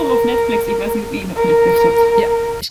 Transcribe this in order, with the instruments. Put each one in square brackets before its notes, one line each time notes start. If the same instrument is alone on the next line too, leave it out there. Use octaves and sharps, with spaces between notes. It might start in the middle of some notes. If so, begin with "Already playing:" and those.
Already playing: [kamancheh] A#4
A#4